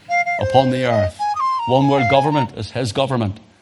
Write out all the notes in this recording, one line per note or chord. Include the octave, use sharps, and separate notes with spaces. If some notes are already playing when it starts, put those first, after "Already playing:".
F5
F5
C5
D#5
G#5
D#6
C6
A#5
G#5
F5
G#5
A#5